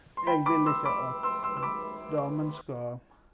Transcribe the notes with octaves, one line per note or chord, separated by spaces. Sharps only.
C6
G5 B5
B5 D6
C6 E6
B5 D6
C6 E6
C6 E6
E6
B5 D6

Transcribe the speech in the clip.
jeg vil ikke at damen skal